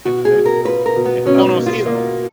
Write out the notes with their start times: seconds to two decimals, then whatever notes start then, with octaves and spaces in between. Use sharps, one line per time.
0.05 B2 F#4
0.25 G#4
0.35 B2
0.45 A#4
0.65 F4 B4
0.86 A#4
0.96 B2
1.05 B3
1.26 B2 C#4
1.46 D#4
1.56 A#3
1.66 F4
1.86 A#3